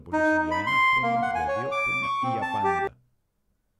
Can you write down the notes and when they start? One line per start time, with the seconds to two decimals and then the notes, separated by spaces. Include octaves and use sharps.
0.13 D#4
0.51 B5
0.66 C6
1.03 A#3
1.22 F#5
1.35 G#5
1.48 C#5
1.71 D6
2.03 C#6
2.23 C4
2.42 A5
2.64 G4